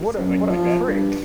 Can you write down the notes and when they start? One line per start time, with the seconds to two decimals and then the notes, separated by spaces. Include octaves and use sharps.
0.18 F#2
0.50 F3
0.87 G2